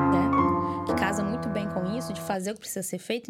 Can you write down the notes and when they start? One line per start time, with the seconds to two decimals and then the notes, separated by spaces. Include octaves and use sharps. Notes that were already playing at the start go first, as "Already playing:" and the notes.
Already playing: F2 C#3 F3 C6
0.33 C#6
0.37 G2 F3 C6
0.89 E2 E3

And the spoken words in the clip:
né? Que casa muito bem com isso, de fazer o que precisa ser feito.